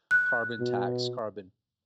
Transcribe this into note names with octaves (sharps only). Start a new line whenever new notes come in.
F#6
B2